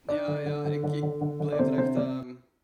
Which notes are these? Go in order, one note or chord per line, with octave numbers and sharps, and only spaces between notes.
D4 D5
D3
D3
D3
D3
D3
D3
D3
D5
C3 C5
C3 C5
C3 D5